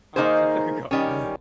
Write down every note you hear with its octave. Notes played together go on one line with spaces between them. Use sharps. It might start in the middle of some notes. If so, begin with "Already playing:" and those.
D#3 A#3 D#4 G#4 C5
D#3 G3 C#4